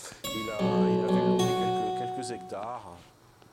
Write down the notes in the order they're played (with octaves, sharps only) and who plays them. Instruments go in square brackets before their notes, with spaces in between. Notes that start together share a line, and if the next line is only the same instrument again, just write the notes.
[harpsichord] C#5
B1
B1
F#4